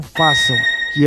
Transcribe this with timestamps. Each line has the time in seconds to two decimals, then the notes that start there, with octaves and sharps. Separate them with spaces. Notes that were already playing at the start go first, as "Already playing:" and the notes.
0.17 A#6